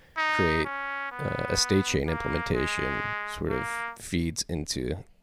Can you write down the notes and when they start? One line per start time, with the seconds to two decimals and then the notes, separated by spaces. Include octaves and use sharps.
0.17 D#4
0.64 C#4
1.11 B3
2.07 A#3
2.55 G#3
3.48 A#3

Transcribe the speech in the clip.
create uh, a state chain implementation sort of feeds into